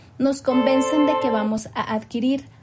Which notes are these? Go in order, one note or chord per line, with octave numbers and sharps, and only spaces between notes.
C4 A4 D5 A5 C6